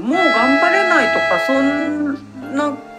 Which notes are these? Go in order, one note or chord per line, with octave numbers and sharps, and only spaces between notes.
E5 G#5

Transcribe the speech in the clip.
もう頑張れないとかそんな